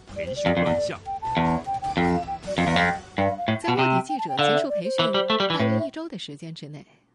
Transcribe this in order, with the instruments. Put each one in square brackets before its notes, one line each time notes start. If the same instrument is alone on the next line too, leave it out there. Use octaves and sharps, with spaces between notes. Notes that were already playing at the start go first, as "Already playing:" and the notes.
[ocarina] D5
C5
D5
[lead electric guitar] F2
F2
E2
[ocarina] G5
A5
[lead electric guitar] E2
[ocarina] G5
G5
[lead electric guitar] F2 [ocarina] G5
[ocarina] F5
G5
D5
[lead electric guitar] F2 [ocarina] F5
[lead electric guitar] E2
[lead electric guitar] F2 [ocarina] F5
[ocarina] G5
[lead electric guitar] G2 [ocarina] G5
[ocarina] F5
F5
[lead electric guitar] A2
[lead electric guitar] B2 [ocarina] A5
[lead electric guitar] C3 [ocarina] G5
[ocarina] G5
A5
G5
[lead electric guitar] D3 [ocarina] F5
[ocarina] E5
D5
C5
[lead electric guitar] E3
G3
A3
G3
E3
[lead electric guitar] A2 [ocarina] B4
[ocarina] C5
E5